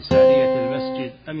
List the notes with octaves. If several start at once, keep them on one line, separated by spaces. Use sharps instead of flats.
C4